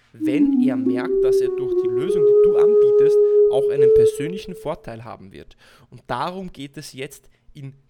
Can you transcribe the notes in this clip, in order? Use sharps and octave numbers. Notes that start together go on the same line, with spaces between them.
D#4
D4
C#4
B3
C4
F#4
G4
F#4
F4
F#4
G#4
A4